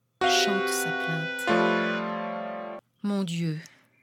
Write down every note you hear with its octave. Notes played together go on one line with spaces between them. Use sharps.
C3 F#4 B4 F5
F3 G3 A3 F4 C#5 E5